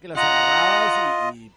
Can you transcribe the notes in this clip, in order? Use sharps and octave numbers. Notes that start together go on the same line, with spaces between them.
F4 D#5 F#5 A#5